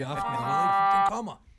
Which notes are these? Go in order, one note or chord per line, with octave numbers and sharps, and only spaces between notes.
G3
A#3
A#3
G3